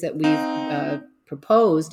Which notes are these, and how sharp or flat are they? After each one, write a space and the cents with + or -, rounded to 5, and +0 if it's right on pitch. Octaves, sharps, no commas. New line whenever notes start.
C4 +0 D#4 +0 F5 +25